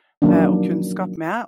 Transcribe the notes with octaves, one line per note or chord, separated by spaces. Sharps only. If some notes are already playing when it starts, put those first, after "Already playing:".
D#3 F3 F#3 A#3 C#4 D4